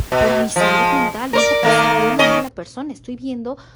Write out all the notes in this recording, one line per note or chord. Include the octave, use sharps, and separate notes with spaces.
B2
F3 G#3
A#4 C5 D5
D#3 A3 A#3
D#3 C#4 D#5